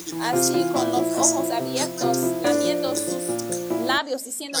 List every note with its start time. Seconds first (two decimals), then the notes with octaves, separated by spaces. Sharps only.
0.12 E3
0.32 C3 F4
0.54 E3 F4
0.75 A#2 E4
0.96 F3 E4
1.17 A#2 E4
1.38 F3
1.59 C3
1.81 F3
2.01 C3 F4
2.23 F3 E4
2.44 A2 D4
2.65 F3
2.86 A2
3.07 F3
3.28 A#2
3.49 F3
3.70 A#2 E4